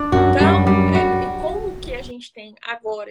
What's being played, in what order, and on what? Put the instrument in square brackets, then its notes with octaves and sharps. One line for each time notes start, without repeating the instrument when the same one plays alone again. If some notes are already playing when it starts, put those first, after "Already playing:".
Already playing: [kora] D4
[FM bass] F#2 [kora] F#4
[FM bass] F#2 [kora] G3
[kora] G3
F#4